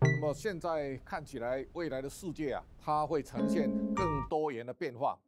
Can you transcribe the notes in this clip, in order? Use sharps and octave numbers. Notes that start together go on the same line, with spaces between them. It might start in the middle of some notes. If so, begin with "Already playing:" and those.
C3 D#3 B6
G#3 A3 C#4 C5
G#1 A#5 D6